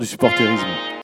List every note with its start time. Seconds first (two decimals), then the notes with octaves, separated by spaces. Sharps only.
0.20 A#2 G#3 C4 F4
0.53 D#4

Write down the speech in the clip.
du supporterisme?